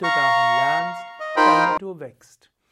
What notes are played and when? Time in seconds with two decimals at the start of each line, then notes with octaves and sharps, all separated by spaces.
0.03 F5 A#5 C#6
1.20 D#5
1.36 D#4 F4 A#4 C5 G5 B5